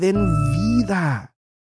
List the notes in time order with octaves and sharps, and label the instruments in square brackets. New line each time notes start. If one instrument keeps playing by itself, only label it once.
[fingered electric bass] A1 [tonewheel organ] D4 E5 E6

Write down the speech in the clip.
den vida